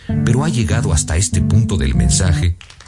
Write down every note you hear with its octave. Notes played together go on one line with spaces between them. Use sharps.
G2 D3 A3
G2 D3 B3
G2 D3 A3
G2 D3 F3
D3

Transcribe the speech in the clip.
pero ha llegado hasta este punto del mensaje,